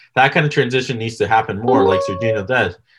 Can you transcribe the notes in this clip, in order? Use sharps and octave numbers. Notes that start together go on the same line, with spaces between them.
G4
C#4
G4
A#4
C#5